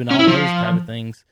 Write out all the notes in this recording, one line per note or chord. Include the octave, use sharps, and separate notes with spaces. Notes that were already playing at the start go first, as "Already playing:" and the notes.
C#4
E4
F3